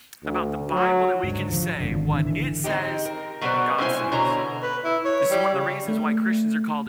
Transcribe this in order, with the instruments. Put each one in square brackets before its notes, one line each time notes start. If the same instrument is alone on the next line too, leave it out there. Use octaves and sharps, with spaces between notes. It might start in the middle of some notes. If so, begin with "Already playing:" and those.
[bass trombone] D2
F#3
[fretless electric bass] G#2 D3
F3
G#1 D3
D3 E3
[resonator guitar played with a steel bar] G#3 C4 D#4 G4
A#4
B2 F#3 G3 B3 C5 D5
G#3 C#4 D4 E4 C5 G#5
B2 D3 C#5 A#5
[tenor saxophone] B4
E4
C#5
G3
C#3
[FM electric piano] A3